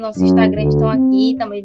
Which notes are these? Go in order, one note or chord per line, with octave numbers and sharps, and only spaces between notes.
F#2
D2
C4